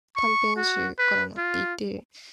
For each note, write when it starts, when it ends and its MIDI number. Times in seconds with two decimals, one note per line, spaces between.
0.16 0.55 85
0.56 0.88 66
0.99 1.23 71
1.38 1.74 65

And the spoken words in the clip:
短編集からなっていて、